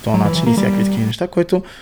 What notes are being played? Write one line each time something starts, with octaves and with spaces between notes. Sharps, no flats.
F#3
E3
E3
A#3
G3